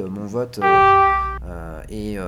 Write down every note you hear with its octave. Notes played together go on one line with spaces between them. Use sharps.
G4